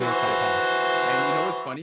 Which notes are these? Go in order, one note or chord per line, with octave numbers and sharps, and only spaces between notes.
E3 F#4 C5